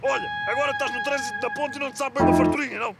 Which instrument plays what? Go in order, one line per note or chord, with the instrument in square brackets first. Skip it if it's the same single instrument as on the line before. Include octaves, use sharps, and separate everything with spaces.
[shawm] G#5
[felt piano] F2 A3 D#4